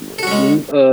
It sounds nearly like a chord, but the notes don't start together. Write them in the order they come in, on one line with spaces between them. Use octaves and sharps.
A4 F#4 C#4 G#3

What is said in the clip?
این